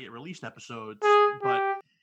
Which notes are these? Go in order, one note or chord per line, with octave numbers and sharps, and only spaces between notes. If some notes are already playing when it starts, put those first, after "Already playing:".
G#4
G4